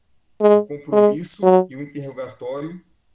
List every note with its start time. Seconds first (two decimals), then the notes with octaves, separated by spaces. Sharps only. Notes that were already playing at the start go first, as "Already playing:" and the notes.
0.41 G#3
0.92 G#3
1.43 F#3